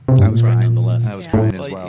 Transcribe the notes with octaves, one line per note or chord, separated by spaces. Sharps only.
C3
G2
A2
A#2
A2